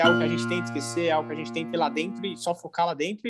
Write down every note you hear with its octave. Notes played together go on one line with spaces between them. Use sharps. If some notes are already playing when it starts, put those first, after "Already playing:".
A#2 F6 F#7